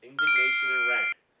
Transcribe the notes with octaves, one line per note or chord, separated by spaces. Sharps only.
F6
D7
C7